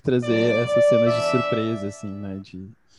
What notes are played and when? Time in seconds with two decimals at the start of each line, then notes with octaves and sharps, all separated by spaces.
0.23 B1 A2 F#3 D5
0.65 D5
1.06 E2 E3 D4 E5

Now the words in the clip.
trazer essas cenas de surpresa, assim, né? De